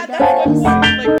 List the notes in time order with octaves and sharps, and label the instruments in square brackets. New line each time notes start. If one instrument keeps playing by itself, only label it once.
[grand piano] C5 C#5 F5 F#5 G#5 A5
D#3 A#3 D4
F1 F#5 B5 D6 G6
G6 A6 B6 D7 F7 G7
D#4 A4